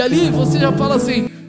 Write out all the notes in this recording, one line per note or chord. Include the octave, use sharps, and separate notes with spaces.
E3
D3
D3
E3
E3
G3
A3
B3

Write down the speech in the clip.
ali você já fala assim,